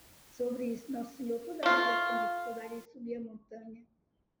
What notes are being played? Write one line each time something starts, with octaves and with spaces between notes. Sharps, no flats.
A3 F4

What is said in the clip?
sobre isso. Nosso Senhor, toda a vida tinha dificuldade, ele subia a montanha,